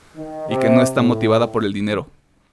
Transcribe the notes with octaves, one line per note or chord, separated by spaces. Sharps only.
D#3
C3
A2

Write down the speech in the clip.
y que no está motivada por el dinero.